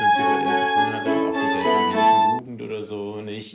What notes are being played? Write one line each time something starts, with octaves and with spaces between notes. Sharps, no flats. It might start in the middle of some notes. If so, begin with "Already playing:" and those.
Already playing: G#5
C#4 F#4 A4
C#4 F#4 A4 G#5
D4 G#4
C#4 E4 A4
C#4 G#4 A5
B3 E4 A4 B5
A3 E4 A4 A5